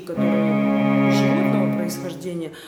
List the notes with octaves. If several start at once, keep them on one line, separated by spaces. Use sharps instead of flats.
C#3 G#3